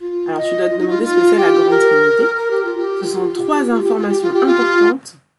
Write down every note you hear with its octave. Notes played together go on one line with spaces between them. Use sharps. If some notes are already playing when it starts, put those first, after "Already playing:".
Already playing: F4
D#5
F4
D#4
F4
F4
G4
A#4
A#4
G4
F4
G4
F4
G4
F4
G4
F4
G4
F4
G4
F4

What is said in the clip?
Alors tu dois te demander ce que c'est la grande trinité. Ce sont trois informations importantes